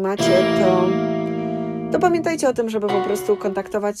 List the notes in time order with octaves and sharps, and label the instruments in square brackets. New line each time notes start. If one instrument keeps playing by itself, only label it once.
[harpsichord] A1 E4 [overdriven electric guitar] A#3
[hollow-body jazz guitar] F#4 F#5 B5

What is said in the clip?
macie, to, to pamiętajcie o tym, żeby po prostu kontaktować